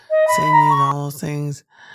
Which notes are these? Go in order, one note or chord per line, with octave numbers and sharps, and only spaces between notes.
D#5
B5
A#5
C#6